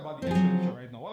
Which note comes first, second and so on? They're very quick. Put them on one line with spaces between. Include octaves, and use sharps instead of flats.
C4 F3 G#4 F#3